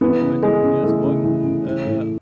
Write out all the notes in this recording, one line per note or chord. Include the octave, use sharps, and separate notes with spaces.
E3 B3
C#3
E3 G#3
C#3
E3 A3
C#3
E3
C#3
E3
A2